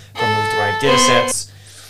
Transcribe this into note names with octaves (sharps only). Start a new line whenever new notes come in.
A4
B3 C5